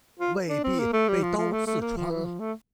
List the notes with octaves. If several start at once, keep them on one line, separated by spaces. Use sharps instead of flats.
F4
D4
C4
A#3
A3
G3
F3
F3
A3
A3
A#3
F3
E3
F3
A3